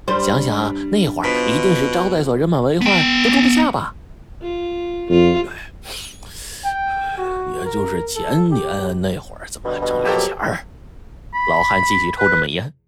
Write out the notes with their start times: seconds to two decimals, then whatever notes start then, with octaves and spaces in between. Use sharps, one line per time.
0.08 G2 G3 C5
1.24 B2 F3 B6
2.81 B3 G5
4.42 F4
5.10 F2 F4
6.65 G5
7.18 F#4
7.66 A#4
8.16 A4
8.51 G4
9.64 B2 D3 G3
9.82 B2
10.05 F3 F#3 A#3 G4 A4 G5
11.34 B5
12.19 B4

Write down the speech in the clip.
想想那会儿，一定是招待所人满为患，都住不下吧？”哎，也就是前年那会儿，怎么挣俩钱儿？老汉继续抽着闷烟。